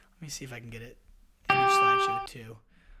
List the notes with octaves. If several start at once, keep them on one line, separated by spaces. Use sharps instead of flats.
G4